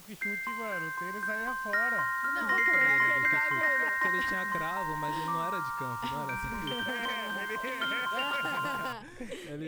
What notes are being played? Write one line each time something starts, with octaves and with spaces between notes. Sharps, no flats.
G6 C7
C6
G6
C6
G6
C6
F6 A#6
C6
F6
C6 A#6
C7
A#6
F6 C7
A#6
C7
C6 A#6
G6 C7
C6
A#6
G6
C6 A#6
G6
C6
A#5
A#5
D6
F6
A#5
A#5
G6 D7
C6
G7
G6
C6 G7
G6
C6
F6 G7
C6
F7
F6
C6